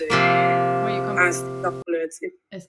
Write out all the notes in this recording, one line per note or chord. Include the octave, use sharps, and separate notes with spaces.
C3 F3 A#3